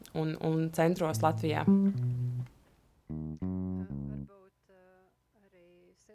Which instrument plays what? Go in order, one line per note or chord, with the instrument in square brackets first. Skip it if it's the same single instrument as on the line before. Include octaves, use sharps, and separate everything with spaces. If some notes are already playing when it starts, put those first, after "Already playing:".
[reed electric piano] A2
G3
B2
[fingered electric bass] D#2
F#2
C#2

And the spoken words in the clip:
un, un centros Latvijā.